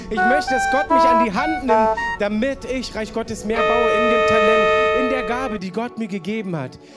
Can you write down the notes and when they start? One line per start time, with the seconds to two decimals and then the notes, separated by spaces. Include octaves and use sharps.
0.17 F#4
0.47 G5
0.90 E4
1.37 F#5
1.68 A3
1.97 A#5
3.53 A4 D#5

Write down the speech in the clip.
Ich möchte, dass Gott mich an die Hand nimmt, damit ich Reich Gottes mehr baue in dem Talent, in der Gabe, die Gott mir gegeben hat.